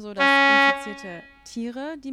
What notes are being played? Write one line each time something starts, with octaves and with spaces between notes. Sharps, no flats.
C#4